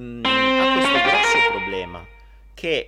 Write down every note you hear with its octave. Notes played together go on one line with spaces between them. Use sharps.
C4
C#4
F4
G4
G#4
A#4
A#4